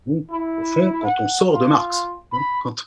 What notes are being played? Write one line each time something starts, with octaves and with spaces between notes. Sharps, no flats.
E4
F#5
F4
B5